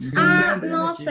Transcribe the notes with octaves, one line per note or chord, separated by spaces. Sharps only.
D3 F#3 D#4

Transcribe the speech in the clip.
Ah, nossa, aqui.